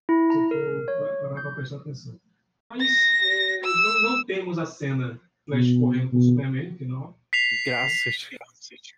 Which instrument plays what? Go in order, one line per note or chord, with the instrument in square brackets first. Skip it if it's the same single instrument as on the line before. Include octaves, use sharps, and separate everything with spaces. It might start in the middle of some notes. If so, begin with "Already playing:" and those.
[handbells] E4
A#5
A#4
C#5
G6
[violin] A#6
E6
[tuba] B2
B2
[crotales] B6 C7 F7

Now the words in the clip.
Se for parar pra prestar atenção. Mas é, não, não temos a cena Flash correndo com o Superman, no final. Graças.